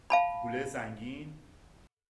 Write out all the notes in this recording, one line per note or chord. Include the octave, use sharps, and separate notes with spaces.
F5 A5 B5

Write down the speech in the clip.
حوله سنگین